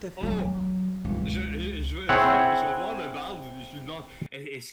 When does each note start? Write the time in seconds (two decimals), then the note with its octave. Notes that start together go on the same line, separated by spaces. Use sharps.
0.23 F#3
1.05 C#2
2.09 C4 E4 G#4 C#5 F#5